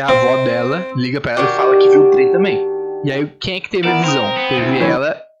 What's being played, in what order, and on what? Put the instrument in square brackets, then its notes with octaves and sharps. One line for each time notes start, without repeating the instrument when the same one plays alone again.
[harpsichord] C4
[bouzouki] D#3 D4 F#4 G4
[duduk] B3 [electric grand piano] E4 A#4 E7 [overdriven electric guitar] D5
[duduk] C4 [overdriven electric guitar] A#4 [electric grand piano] C6 D#6
[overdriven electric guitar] B3
[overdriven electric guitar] D2 [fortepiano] E4 G5
[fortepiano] D3 E3 C#5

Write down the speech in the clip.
a avó dela liga para ela e fala que viu o trem também. E aí, quem é que teve a visão? Teve ela